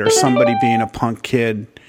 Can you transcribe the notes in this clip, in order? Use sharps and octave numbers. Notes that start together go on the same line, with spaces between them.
A4
F#4
G4
D5
G5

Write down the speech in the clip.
or somebody being a punk kid.